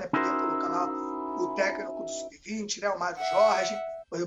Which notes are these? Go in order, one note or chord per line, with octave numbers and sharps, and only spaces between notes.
C#4 D#4 E4 F#4 A#4 C5
E5 F#5